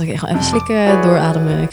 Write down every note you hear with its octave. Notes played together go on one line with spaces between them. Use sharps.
F2 C3
D6
E4 F#4 G#4 B4 C#5 D5